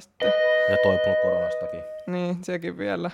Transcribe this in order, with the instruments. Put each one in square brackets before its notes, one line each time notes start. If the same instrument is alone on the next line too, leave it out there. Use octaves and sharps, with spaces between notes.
[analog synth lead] B4 [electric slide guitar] D#5